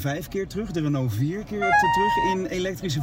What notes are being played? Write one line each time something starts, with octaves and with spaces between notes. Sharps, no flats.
F5
G#5
A#5